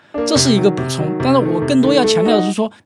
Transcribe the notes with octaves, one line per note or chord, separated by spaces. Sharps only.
A#3 D4
C3
D#3 F#3
C3
D#3 F#3
C3
D#3 A3
C3
D#3 A3
A3
D#4 F#4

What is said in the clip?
这是一个补充。但是我更多要强调的是说，